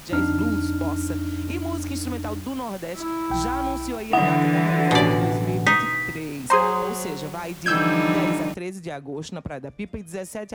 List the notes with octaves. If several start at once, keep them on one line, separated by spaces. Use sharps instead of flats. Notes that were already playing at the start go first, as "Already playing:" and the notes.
F2 D4 D#4 F6
E4
B1 G5
D3 E3 E4 F#5
A1 B2 C#4 D5
D#4 B6
F#3 G#4 C5 A#5 C6 D#6
D3 E3 F3 G3 D#4 E6 G6 G#6